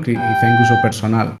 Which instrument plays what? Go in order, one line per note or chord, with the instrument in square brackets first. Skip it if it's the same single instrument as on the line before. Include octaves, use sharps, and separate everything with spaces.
[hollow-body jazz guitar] G2 [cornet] G5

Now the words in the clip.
Quizá incluso personal.